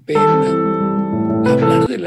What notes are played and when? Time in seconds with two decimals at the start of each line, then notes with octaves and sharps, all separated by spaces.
0.15 G3 A4
0.31 C4
0.48 E3
0.64 G3
0.80 G3
0.97 G3
1.13 A2
1.29 A2
1.46 C3 B4
1.62 E3 A4